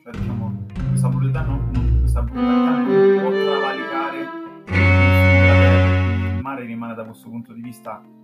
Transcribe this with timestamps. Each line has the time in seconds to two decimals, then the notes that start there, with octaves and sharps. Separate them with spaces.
0.14 G2 A#2
0.76 C3 F#3
1.12 C3
1.34 A1 A#2
1.74 B1 A#2
2.34 B3 C4
2.88 G3
3.33 A4 D5
3.77 E4
4.68 F#2 F#3